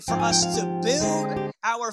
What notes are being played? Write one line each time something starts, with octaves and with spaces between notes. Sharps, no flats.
G#2 F3 C4 G5
G#5
G5
F5
G4
D3 G#3 C4
G4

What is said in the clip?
for us to build our